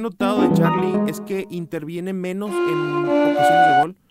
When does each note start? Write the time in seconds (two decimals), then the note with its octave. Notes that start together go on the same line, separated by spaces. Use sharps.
0.20 B3
0.36 B3 C#4 D4 F4 G#4
0.51 E3 G3
0.65 A#5 D#6
0.78 F#4
0.94 G#3
2.50 F4
3.07 D4
3.39 F#5